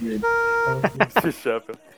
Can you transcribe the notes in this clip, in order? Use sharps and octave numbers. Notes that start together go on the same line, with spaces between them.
A#4